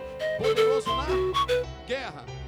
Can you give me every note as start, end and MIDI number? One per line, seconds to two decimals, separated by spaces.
0.20 0.37 75
0.43 0.52 69
0.56 0.79 69
0.85 1.01 84
1.07 1.31 66
1.34 1.43 85
1.48 1.60 71